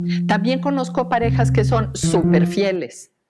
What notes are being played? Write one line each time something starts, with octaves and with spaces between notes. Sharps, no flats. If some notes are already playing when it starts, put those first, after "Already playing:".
Already playing: F3
C#2 C3
E3
F3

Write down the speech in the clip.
También conozco parejas que son súper fieles